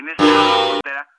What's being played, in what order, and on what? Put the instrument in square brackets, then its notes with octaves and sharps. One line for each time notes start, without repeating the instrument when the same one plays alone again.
[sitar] G2 [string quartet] F#4 A#4 B4